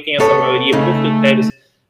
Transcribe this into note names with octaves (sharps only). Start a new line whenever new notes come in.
B3 A4 C#5
C#3 A3 D#4